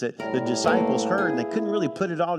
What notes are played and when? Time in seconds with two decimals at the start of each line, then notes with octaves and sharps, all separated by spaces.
0.20 A2 G3 A#4
0.64 A3 A#3 B4
1.18 E4 G#4